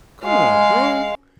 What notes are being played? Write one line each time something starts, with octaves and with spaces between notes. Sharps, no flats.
G#3 F5